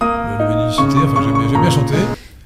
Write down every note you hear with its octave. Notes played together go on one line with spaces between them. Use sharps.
A#3 D#6
D#4
C#3 C#6
C#6
C#3 C#6
C#6
A#2 A#5
G#3